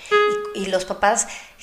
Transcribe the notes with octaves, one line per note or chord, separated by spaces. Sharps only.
G#4